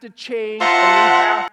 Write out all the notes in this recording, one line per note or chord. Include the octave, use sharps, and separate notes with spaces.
F4 C5 E5 F#5 A5 A#5